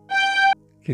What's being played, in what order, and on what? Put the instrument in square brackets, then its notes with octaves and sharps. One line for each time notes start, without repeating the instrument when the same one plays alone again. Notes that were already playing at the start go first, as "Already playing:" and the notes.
[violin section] G5